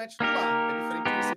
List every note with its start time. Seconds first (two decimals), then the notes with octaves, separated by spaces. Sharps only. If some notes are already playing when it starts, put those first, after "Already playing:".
0.20 A#3 D#4 G4 A#4
1.06 G#3 B3 D#4 G4